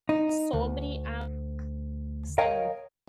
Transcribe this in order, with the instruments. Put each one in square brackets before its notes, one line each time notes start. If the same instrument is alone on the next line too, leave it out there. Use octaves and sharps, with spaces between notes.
[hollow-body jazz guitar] D#4
D2
A#4 C#5 D#5 F5 G5